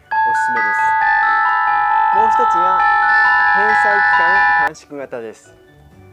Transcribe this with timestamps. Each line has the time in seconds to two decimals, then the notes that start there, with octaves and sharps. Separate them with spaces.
0.11 A5 G#6
0.35 F#6
0.56 D#6 G#6 B6
0.79 A5
1.01 G#5 A6
1.23 E6
1.45 B5
1.67 G#5
1.90 A5
2.13 A5
2.36 E6
2.57 E6
2.79 G#5 A6
3.02 F#6
3.09 A6
3.25 B5
3.40 G#6
3.47 G#5
3.69 G#5 G#6 B6
3.91 F#6
3.99 A6
4.13 B5
4.28 A6
4.35 G#5